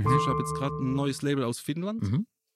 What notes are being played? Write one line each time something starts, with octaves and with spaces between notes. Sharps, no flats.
D2 D#3 A4 C6 D6